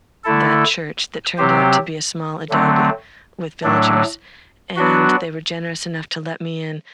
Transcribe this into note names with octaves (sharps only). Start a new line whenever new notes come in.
D3 A3 E4 A4
C3 F#3 C4 G4 C5
D3 F#3 A3 C4
A2 F#3 A3 D4
F#3 B3 D4 F#4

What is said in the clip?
that church that turned out to be a small adobe with villagers. And they were generous enough to let me in.